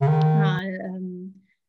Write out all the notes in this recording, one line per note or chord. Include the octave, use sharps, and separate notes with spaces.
C#3
D#3